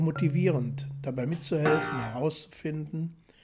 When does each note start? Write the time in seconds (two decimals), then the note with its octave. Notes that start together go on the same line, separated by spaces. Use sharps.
0.16 C#3
1.66 A#1 G4 F6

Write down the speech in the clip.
motivierend, dabei mitzuhelfen, herauszufinden,